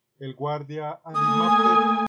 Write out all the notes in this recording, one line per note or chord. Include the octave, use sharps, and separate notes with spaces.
A3 A#3 G#5 D#6